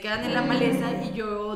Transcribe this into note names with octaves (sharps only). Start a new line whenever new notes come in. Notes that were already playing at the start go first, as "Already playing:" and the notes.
D#3 F#3 G3 C4 C#4